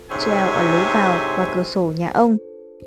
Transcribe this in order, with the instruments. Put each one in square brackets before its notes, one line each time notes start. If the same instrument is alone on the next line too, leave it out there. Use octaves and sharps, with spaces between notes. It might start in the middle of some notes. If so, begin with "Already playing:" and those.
[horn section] G#2 C3 C4 C#5 E5 G#5